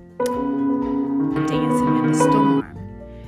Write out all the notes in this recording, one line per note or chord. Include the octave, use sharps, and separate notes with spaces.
B3 B4
C#3
C#3
B3
C#3
C#3
D#3
D#3
B3
B3
D#3
D#3
C#3 B4
C#3